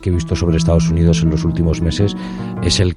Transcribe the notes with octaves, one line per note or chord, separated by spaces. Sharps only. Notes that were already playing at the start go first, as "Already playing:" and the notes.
Already playing: E4
E3
E3
E4
E4
A3
A3
D#4
A#2
F#3
B3
F#3
B3
A#2
A#2